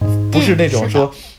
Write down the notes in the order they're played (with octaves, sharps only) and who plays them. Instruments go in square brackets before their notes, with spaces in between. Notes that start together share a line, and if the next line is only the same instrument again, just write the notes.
[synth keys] G#2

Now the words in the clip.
不是那种说。